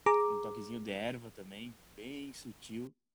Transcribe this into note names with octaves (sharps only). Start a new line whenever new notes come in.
G#4 A#5 D6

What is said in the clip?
um toquezinho de erva também, bem sutil,